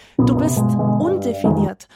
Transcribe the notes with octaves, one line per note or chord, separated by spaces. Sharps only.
B1 A#2 B3
F#2 C3 G#3 B3
G2 B2 G#3
B2 D3 G#3
G2
F2 D#3 G#3